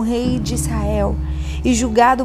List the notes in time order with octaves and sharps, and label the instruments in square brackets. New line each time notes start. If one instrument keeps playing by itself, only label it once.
[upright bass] C#2 D#3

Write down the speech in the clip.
rei de Israel e julgado